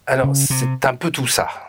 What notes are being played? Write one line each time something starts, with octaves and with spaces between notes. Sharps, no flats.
C#3
C3